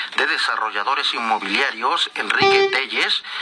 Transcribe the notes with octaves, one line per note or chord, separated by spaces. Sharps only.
G4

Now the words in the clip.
de Desarrolladores Inmobiliarios, Enrique Telles,